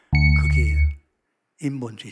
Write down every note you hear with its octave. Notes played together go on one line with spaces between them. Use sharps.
D2 C#7